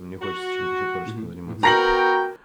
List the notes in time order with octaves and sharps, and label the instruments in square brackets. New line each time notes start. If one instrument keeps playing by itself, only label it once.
[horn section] F#4
[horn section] B3 G5 [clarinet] F#4 [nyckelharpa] A#4 [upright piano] A#5 A#6 F#7